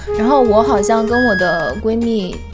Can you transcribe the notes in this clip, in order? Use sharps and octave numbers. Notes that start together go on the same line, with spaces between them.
G#4
G#6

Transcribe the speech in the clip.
然后我好像跟我的闺蜜